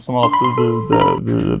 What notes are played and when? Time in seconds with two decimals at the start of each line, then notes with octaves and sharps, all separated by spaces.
0.23 D4 C6
0.33 B5
0.44 C6
0.58 A4
0.92 D4 A#5
1.01 B5